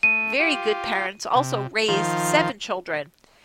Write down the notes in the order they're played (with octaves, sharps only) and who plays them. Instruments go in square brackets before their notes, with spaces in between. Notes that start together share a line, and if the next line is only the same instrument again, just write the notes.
[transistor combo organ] A3 [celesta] D#7
[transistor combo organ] F4 G4
C3
D#3 F3 F4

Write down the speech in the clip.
very good parents, also raised seven children.